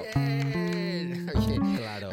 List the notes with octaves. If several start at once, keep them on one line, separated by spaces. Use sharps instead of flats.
C#3
F3
C2 G#2 A3
G3 C#4